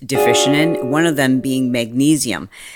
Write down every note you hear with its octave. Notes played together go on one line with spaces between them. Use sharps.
D4 F4 F#4 G#4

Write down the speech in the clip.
deficient in, one of them being magnesium.